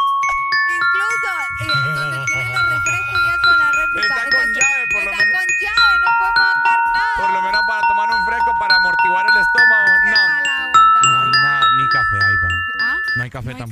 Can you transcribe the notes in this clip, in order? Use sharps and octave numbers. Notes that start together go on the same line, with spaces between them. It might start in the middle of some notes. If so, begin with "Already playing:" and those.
Already playing: C#6
C#7
A6
F6
C#7
C#7
F6
F6
C#7
F6
D#7
F6
F6
D#7
A#6
A#6
D#7
D#7
A#6
D#7
F6
A#5
F#6
A#5
F#6
A#5
F#6
A#5
F#6
A#5
F#6
A#5
F#6
A6
A6
A6
F7
E6
F7
A6
E6
A6
A6
F7
A6
A6